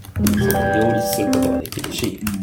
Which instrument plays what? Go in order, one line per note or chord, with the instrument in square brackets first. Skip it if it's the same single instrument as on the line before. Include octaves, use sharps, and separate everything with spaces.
[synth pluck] F2 A#2 G#3
[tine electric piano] D2 B2 G4 [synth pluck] G6 G#6
[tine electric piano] B4 D5 G5
[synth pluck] C4